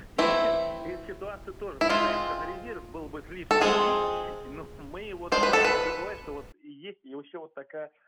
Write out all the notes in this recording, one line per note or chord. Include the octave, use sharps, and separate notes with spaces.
E3 A3 C4 E4
E4
G#3 C4 F4
A4
F3 G#3 C4 G#4
F3 G#3 D4 C5
B4
A4
B4